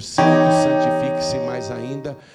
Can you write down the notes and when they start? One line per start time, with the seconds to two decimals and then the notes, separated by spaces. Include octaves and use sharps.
0.18 E3 B3 D#4 G4 C#5